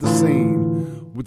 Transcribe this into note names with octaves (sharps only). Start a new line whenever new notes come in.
A2 D3 E3 F4